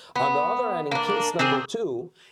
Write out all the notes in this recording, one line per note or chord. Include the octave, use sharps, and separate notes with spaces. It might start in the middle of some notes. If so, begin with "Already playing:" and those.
B3
A#3 D4
C4 D4 G#4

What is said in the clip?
On the other hand, in case number two,